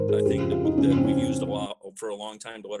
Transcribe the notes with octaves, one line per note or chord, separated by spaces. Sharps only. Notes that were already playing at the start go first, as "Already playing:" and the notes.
Already playing: G#2 D#3 A#4 C5
G#4
F2 C#3 G4
F4
F4
D#4
F2 C#3 C#4
C4
C#4